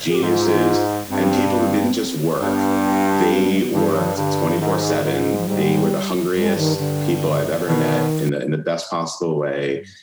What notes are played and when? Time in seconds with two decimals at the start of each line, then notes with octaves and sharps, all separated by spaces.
0.09 G#4
0.15 G4
0.22 G#2 F4
1.10 G2 C4
1.55 C4
2.41 G2 B3
3.29 C4
3.40 B3
3.50 G#3
3.61 B3
3.73 G2 G3
3.95 F3
4.16 G2 D3
4.54 F3
4.60 G#2 D#3
5.04 G#2
5.38 F3
5.47 G#2 G3
6.36 G2 G3
6.42 G#3
6.49 G3
6.58 D#3
6.79 D3
7.66 B2 D#3